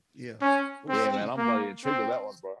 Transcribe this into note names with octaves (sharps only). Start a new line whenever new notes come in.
C#4
C4
A#3
C4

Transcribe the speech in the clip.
yeah, We'll yeah, see. man, I'm bloody intrigued with that one, bro.